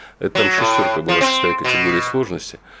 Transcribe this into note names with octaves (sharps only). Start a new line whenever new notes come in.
F#3
A2
F3
C4
B2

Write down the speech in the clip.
Это там шестерка была, шестая категория сложности.